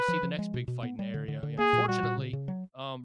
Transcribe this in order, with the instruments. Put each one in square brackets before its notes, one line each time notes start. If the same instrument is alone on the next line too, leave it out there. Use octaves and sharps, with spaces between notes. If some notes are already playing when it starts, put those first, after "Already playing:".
Already playing: [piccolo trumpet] B4
[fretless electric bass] F3
F3
G#3
B2
B2
B3
G3
D3
D3
D3
[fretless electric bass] A#3 [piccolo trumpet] G#4
[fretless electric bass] A#2
[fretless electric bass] G3 [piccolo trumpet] F#4
[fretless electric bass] A#2
C#3
C#3
F#3